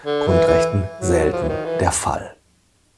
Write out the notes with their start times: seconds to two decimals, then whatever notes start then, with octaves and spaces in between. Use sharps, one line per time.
0.06 D3
0.27 E3
0.47 E3
1.01 F#3
1.32 F3
1.43 E3
1.48 D#3
1.65 E3